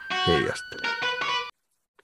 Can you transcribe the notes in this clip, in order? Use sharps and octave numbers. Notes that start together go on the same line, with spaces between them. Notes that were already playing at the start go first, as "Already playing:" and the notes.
Already playing: G6
F#4
E6
F#6
A#4
B4
C#5 D6
B4